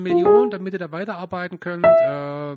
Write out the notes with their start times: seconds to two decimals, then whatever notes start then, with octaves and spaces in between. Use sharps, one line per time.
0.09 F4
0.25 G#4
1.84 E5